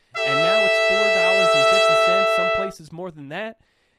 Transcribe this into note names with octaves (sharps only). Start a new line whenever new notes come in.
G4 A4 E5